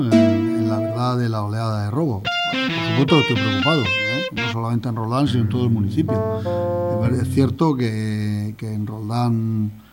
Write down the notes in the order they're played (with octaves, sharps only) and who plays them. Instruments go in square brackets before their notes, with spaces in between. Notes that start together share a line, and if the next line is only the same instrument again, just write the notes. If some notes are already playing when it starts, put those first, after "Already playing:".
[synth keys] A#3 E4 E5
[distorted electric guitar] F5
C4
E3
A#4
C4
F5
C5
A#3
[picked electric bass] G2 A#2
[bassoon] A3
F3
[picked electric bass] F#2 C3 C4